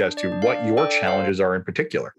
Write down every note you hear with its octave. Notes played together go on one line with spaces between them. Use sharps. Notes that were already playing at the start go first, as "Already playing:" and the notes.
Already playing: D4
D5
D4
F5
D5
A4 D5 G5
C5 F5